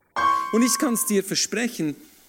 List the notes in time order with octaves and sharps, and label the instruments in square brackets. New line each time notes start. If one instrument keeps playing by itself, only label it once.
[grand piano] C6 C#6 G6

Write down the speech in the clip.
Und ich kann es dir versprechen,